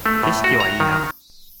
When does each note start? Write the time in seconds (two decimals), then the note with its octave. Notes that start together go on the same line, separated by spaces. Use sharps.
0.06 A3
0.23 A2
0.44 F#4
0.60 A#5
0.80 D#3